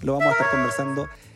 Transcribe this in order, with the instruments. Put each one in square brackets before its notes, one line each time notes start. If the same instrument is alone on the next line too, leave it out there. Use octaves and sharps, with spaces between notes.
[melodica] E5
A#4
C#5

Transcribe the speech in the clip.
Lo vamos a estar conversando